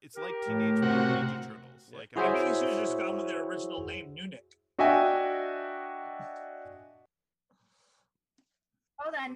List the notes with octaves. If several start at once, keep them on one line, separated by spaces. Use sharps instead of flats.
G4 A#4
A2
C3 F#4
E4 F#4 G#4 C5 C#5 E5
D4 F#4 D#5 E5 G5 G#5